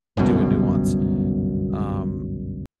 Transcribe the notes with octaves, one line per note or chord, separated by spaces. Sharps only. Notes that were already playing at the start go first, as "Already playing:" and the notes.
G1 C2 F#2 B2